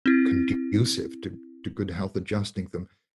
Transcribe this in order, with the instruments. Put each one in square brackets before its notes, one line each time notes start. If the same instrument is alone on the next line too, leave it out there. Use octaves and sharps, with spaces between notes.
[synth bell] C4 E4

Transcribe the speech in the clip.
conducive to, to good health adjusting them